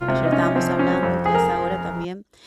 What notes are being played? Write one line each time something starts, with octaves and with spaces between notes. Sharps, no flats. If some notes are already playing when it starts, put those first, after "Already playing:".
Already playing: C2 F4
C3
D#4
C#4
F3 C4
C#4
F2
G#4
A#4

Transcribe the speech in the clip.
Ayer estábamos hablando que a esa hora también